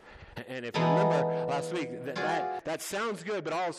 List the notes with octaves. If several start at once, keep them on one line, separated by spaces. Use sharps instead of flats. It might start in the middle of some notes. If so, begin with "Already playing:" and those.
E3 G#3 B3 D#4 A4
F4 F#4 G#4 D5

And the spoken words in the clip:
And if you remember last week, that, that, that sounds good, but all of a